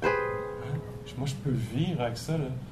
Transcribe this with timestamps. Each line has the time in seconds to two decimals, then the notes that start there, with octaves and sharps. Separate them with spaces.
0.02 G#4 B4 C5 G5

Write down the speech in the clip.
Moi, je peux vivre avec ça,